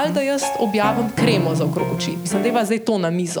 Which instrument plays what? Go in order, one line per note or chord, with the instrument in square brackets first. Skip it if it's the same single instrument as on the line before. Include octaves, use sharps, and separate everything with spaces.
[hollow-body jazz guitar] C#5 F#5 G#5 A5
C#2 G#3 B3 C#4 F#5
C#3 E3 F#3 D4 E4 C5
C2 F3 A#4
F3
G3 A3 D4 F#4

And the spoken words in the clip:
ali da jaz objavim kremo za okrog oči. Mislim, da je zdaj to na mizo.